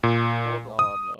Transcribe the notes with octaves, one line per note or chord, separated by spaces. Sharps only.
A#2
D#6